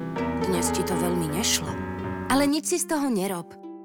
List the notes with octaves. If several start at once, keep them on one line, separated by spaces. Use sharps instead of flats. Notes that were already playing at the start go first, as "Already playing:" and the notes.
Already playing: C3 E3
E2 A#4
A4
E2
G#4
E2 G#4
E2
F#2
F#2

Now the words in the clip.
Dnes ti to veľmi nešlo. Ale nič si z toho nerob.